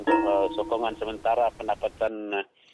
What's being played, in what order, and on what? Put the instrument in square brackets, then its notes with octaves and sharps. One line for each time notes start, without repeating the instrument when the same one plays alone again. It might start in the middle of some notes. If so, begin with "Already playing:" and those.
[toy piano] D#4 E4 B4 A#5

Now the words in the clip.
untuk uh, sokongan sementara pendapatan uh,